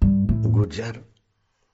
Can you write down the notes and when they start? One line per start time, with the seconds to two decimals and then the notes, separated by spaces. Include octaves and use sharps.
0.02 G2
0.29 A2